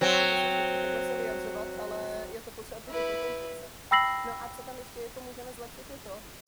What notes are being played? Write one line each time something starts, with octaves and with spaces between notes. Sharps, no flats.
F#3 C4
E4 B4
G5 B5 E6 A#6 C7 F#7